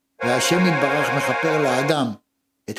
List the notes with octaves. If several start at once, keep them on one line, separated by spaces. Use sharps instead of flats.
A#4 C5 C#5 F5 F#5 G#5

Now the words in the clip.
והשם יתברך מכפר לאדם את